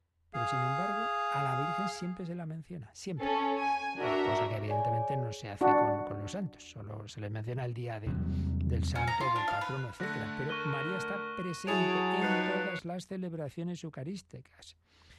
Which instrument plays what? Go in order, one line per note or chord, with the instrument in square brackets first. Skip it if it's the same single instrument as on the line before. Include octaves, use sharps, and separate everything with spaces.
[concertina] G#4 F5
[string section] C#4 A4
G#5
D4 F#4 A#4 E5
[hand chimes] G#4 C#5 D5 G#5
[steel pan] D4 F#4
[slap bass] E2 C3 F#3 G3
[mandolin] C#4
A#5
F4
D4
F5
B4
[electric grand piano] D3 A3 [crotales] F#6 A#6
[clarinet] A#4 [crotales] C#6 D#7 G7
[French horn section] F#3 [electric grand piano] E4 G#4 C#5 [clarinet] A5 [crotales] D7 F7
[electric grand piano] F3 D#4 B4 [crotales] F#6 C7 C#7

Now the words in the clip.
pero sin embargo, a la Virgen siempre se la menciona, siempre. cosa que evidentemente no se hace con, los santos, solo se les menciona el día del, del santo, del patrono, etcétera. Pero María está presente en todas las celebraciones eucarísticas,